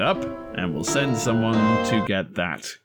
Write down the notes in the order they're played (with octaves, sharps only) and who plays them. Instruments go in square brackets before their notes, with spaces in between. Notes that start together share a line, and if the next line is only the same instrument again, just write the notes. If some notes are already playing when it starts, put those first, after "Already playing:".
[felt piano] C4 E4 C#5
[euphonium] A3
[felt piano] D3 [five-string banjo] E4 A#4 [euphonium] F4
[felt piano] E1 F#6 [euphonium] A2
[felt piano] G2 [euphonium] A#3 [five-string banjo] C4 D#4 [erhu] C5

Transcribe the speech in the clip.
up, and we'll send someone to get that